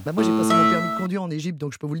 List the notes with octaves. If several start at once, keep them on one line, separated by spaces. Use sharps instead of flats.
A2
E5